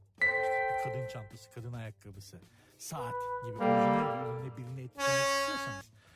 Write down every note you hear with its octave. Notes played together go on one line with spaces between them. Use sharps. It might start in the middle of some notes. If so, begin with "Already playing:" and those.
A4 C5 G5 B6
B4
G3 A#3 A4
C#4